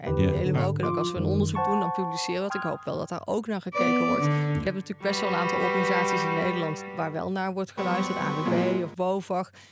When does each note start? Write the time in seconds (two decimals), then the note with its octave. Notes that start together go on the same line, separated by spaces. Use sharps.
0.06 E2 D3 G4 B4
0.45 G#2 D3
0.83 F3 F4 C6 D6
1.16 F#2 D#3 G3
1.55 C5 F#5 A5 C#6
2.50 G5 C6 D#6 F6 G#6
3.73 B3 D5
4.18 D3
5.02 G3 F#4 B4
7.77 F#3 G3 B3 C4 B4 C#6
8.46 A#2 G#3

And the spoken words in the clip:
En die Ja. delen we Ja. ook. En ook als we een onderzoek doen, dan publiceren we het. Ik hoop wel dat daar ook naar gekeken wordt. Je hebt natuurlijk best wel een aantal organisaties in Nederland waar wel naar wordt geluisterd. AWB of BOVAG.